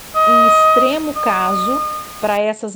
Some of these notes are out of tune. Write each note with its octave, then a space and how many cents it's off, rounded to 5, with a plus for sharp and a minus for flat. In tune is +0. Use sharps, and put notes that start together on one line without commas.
D#5 +25
D#5 -30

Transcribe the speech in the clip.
em extremo caso, para essas